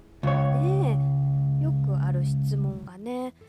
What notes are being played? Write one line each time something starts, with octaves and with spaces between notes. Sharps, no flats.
C#2 C#5